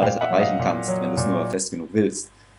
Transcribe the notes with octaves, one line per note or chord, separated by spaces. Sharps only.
A#2 F5 G5
E5 F#5
F#3
D#5 F5
A#2
F#3
A#2